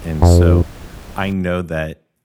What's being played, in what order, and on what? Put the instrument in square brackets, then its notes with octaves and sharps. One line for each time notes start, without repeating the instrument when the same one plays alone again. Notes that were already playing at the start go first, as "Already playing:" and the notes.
[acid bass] F2